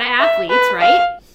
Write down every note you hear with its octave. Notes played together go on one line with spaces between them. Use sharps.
E5
B4
F5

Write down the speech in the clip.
of athletes, right?